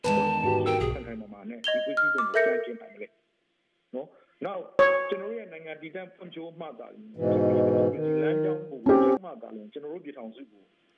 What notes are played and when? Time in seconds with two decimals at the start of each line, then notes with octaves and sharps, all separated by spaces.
0.04 E2 D#3 G#3 B4 A5
0.43 G#2 F#4 G4
0.66 A#4 G5 E6
0.80 B1 G#4
1.64 D#5 G#6 F7 G7
1.97 F6
2.18 D6
2.34 A4 A#4 E5 G6 A#6 C#7
4.79 C#5
7.17 G#2 B2 E3
7.95 D#3
8.86 C4 C#4 G4